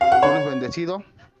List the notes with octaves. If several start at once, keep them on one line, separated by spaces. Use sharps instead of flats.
F5
F#5
C#5